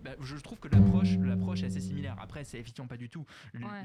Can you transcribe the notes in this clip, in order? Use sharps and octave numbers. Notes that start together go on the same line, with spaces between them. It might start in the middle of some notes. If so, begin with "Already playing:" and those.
G2 F#3